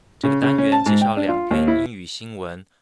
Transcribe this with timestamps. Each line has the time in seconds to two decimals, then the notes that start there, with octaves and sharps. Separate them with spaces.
0.24 C#3
0.42 C#3
0.58 C#4
0.72 A5
0.86 G#2
1.01 G5
1.17 D4
1.29 F4
1.51 D#2
1.67 E4